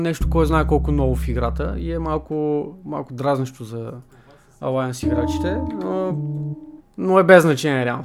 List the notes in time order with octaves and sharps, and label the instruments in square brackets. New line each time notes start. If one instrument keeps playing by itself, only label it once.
[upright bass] C2 E3
[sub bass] E2 [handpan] D4 D#4
[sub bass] D3